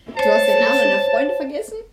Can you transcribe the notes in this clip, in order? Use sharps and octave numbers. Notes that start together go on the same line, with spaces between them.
C5 C#5 A5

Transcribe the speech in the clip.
Du hast den Was Namen ist deiner das? Freunde vergessen?